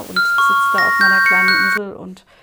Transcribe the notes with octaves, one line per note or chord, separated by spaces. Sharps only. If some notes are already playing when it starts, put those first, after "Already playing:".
F6
C#6
A#6
G6
C#7
F#6